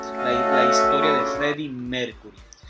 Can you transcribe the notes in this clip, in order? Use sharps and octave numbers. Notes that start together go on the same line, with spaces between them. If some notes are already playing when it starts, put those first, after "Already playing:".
Already playing: A3 C#4 F#4 A4
D#5 F5
D#5 F5
E5 F#5
B5 C#6
D4 F4 G#4 C6 D6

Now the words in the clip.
la, historia de Freddie Mercury.